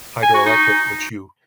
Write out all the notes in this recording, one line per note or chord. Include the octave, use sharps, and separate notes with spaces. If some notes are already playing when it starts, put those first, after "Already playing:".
G#5
F#4
D#4